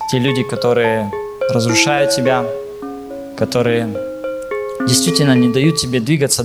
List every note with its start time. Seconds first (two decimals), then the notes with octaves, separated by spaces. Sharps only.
0.01 A5
0.28 G#4
0.57 C5
0.84 A5
1.13 G#4
1.41 C5
1.69 E4
1.98 C#5
2.26 G#4
2.54 G#4
2.82 C#4
3.10 C#5
3.39 C4
3.67 D#4
3.95 C5
4.24 C5
4.51 G#4
4.80 C4
5.08 A4
5.36 A4
5.64 A4